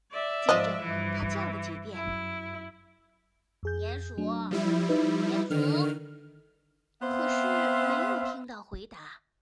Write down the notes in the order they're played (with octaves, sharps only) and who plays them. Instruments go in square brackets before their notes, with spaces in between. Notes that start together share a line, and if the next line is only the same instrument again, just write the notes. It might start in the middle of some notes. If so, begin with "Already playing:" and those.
[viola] D5 E5
[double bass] G#2 F3 [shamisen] F4 D#5 [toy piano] C5
[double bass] G2 [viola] E3
[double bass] F#2 [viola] E4
[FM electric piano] F2 G#4 G6
F#3 A3 D4
[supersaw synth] F3 G3 E4
[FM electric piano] D#4 B4
[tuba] D3 [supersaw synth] D#3 F6
[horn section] B3 C4 C5 E5 F5